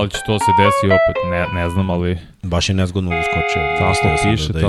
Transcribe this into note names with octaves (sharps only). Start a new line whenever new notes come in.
G5
A#4
C#5
E5
C5
B4
G#4 F5 F#5 G#5